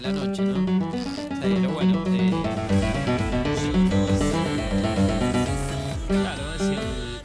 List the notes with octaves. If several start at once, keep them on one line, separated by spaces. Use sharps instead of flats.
G3
G3
G3
F#3
F#3
E3
B3
C#4
D4
C#4
G3
E3
F#3
E3
F#3
E3
F#3
F#3
E3
A2
A2
G2
A2
C#3
B2
A2
B2
D3
D3
F#3
G2
G2
D3
E3
D3
A2
G2
A2
G2
A2
B2
B2
C#3
G3
G3
A3